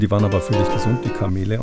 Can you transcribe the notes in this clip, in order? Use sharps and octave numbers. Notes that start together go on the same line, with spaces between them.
G3 D5
C5
F3 G3 C#4 D#4
D4 A#4 C5
D#4 F#4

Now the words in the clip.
Die waren aber völlig gesund, die Kamele.